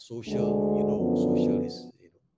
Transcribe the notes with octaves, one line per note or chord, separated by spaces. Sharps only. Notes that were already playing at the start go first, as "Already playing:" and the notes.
D2 D3 G#3
F#2 D3 F3 B3 D4